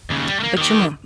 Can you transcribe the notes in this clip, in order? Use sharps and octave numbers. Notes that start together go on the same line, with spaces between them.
D#2 C#3
G3
A3 A#3
D#3 G4